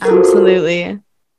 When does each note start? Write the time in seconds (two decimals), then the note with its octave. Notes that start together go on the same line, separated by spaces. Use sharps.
0.05 A#4
0.08 A4
0.11 F4
0.14 F#4
0.17 C5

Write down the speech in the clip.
Absolutely.